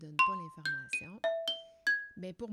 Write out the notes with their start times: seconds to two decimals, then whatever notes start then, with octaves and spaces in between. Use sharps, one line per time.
0.19 C6
0.65 G6
0.93 D#7
1.24 E5
1.48 G7
1.87 G#6